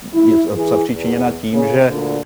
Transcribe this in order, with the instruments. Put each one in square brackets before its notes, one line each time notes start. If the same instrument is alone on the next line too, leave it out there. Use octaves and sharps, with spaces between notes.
[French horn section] E4
E3 G#4
E2
C#3
D2 A#2 D3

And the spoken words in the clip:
je zapříčiněna tím, že